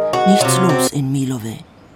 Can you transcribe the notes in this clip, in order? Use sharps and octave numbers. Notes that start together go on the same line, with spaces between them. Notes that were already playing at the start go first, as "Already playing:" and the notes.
Already playing: D#3 G#3
F#4
C3 F#3 F4
C4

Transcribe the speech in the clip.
Nichts los in Milove.